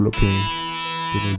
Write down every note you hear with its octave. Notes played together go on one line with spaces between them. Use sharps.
E3 E4